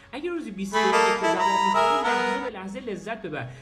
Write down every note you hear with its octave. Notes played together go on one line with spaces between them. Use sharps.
A3 G#4 B5
A#3 A4 D#5
E4 A4
A#5 B5
G#4 A#4 E5
B3 A#4